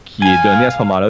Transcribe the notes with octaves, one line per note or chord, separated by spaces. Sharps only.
F5 G#5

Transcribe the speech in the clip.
qui est donnée à ce moment-là,